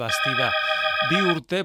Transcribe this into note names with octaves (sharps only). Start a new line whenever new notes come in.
D#5 G5 D#6 G#6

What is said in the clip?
bastida. Bi urte